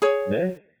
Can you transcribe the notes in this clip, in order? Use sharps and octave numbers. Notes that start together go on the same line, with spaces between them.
G#4 C#5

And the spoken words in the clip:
né,